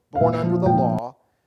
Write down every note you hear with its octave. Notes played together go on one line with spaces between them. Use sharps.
F5
A#2 E5
F3
A#2 G5